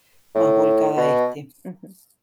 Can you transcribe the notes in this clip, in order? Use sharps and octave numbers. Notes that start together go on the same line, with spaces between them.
A2
B2